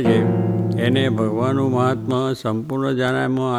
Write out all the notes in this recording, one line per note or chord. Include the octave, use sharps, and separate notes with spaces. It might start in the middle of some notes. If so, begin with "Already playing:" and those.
A2 F3 F#3 A#3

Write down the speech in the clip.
છે, એને ભગવાનનું મહાત્મા સંપૂર્ણ જાણવામાં